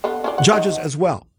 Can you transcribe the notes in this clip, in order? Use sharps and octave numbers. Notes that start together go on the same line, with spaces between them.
D3 B3 F4
C#4 F4 D5
F#5
D#4